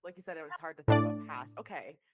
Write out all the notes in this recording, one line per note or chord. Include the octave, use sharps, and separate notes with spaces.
A2 D4 D5